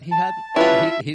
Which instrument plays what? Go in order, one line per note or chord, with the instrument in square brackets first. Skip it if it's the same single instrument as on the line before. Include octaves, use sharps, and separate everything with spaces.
[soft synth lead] A5
[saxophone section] G3 C#4 B4 [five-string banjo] E4 F4 [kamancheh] E5